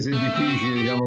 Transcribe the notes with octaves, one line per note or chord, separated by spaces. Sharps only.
A3
C4
F#4
G4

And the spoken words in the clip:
se è difficile diciamo,